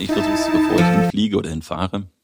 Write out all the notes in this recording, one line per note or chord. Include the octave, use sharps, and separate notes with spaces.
D#4 E4 A5
F3 A4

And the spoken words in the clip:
Ich versuche es, bevor ich hinfliege oder hinfahre,